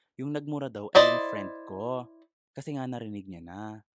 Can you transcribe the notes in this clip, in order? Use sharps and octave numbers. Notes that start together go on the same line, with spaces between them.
E4 C5 D5 D#5